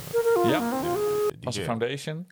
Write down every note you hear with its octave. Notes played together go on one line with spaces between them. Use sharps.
A#4
A#4
F4
D#4
A#3
C4
F4
G#4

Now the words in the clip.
Ja, de, die Als een foundation.